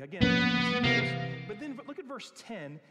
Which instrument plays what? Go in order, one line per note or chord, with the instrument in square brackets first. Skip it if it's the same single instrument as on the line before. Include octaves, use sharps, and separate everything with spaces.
[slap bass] G#2 F3 A#3 C#4 [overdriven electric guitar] B3
[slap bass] C3 E3 [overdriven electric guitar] A#3